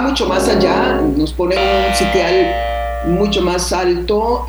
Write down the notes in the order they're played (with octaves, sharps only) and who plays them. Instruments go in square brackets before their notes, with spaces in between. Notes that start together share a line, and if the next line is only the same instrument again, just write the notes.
[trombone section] C3 G#3 A#3 C#4 F#4
[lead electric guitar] D5 F5